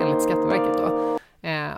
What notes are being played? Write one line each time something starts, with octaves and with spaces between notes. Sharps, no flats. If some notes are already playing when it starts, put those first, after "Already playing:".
Already playing: D#3 A#3 D#4 C5 D#5
D5 F5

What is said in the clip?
enligt Skatteverket då. Eh,